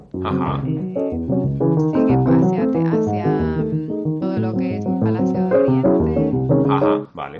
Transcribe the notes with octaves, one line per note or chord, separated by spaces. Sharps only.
F#2
C#3 F#3 C4
C#2
C3 D#3
F#3
C#4 F#4 A4 D#5
E2
C3 F#3 C#4
C#2
C#3 E3
D#3
A3 C4 D#4
C2
C3 E3 C4
F#3
A3 C4
E3
A3 D#4
G#2
D#3 G#3 C4 F#4
D#2
D#3 A3
D#3
A3 D#4 G#4
D#3
F#3 C4 E4
A2
F#3 C4
G#2
F#3 C4 F#4
A2
F#3 C4
F#3
C#4 G#4 C5
C3
F#3 C#4 E4 G#4
D#2
D#3 A3 C#4
C2
C3 D#3 G#3 C#4
C#3
G#3 D#4 G#4 C#5